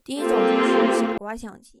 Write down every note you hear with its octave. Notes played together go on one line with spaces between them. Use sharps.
A#3 C4 F4 G4 A4